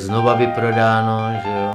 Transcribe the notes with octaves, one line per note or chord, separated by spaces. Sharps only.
G5
G5
F5
D#5
F5
G5
G5
G5
F5
A5
G5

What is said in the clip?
Znova vyprodáno, že jo.